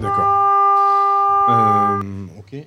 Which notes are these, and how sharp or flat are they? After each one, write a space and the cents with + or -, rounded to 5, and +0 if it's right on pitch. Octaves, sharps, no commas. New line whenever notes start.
G4 +30